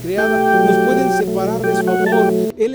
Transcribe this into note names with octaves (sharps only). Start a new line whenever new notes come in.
A3 G4 G5
F#3
F#3
A3
F#3 G4 G5
F#4 F#5
A3
A5
G4 G5